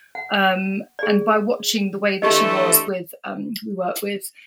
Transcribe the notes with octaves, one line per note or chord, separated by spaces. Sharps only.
F#5
G#4 D5
D3 E3 A3 G4 D#5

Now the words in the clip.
Um, and by watching the way that she was with, um, we worked with